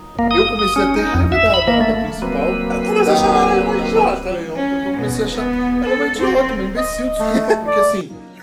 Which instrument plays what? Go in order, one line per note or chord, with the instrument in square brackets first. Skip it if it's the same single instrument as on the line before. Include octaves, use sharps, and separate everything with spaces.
[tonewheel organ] A#3
D#6
D#6
C#4
D#4
F2
E5
B5
A#3
A3
F#3 A#3 C4 B4
[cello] C#4
B2
B3
A4
C4
[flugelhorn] D#5
A3
D5